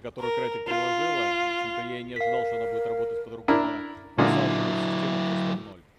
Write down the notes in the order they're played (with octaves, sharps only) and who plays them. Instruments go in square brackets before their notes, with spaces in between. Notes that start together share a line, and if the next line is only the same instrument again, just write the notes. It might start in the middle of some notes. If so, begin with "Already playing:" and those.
[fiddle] A#4
F4
[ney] A#4 [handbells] F5 B6
[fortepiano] D4 E4 A#4
[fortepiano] A#2 D3 G#3 [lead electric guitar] F#3 E4